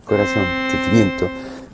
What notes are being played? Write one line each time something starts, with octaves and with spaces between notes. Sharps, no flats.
C4 C5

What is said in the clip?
corazón, sentimiento,